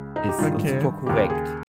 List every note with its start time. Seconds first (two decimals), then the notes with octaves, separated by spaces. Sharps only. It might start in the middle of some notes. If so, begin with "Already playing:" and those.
Already playing: C#2 C#3
0.16 D#4
0.29 G4
0.39 G2 D#3 F4
1.06 D#2 C#3 G4
1.30 G#4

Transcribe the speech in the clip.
ist und Okay. super korrekt.